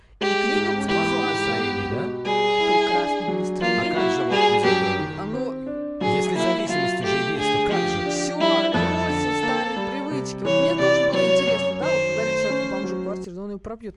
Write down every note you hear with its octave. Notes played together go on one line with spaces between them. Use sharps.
G#3 G4
G#2
E3 G4
G#2
B3
B2
G3 G#4
E4
D4
F#3
A#3 F4
E4 F#4
G3 G#4
F#2 G4
D#3
C4
D4
F#3 G#4
A#3 E4
F#3 F4
A3 G4
D3 G#4
F3 G4
D4
G3 E4
F2 A4
D3
A#3
G3
C3
E3 C#5
C3 D5
F#3 C#5
F#2
D#3 C5
A3
C#4
F#3